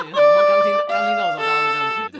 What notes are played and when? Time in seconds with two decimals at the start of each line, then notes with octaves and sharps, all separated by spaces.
0.16 D5
0.90 F5
1.41 A4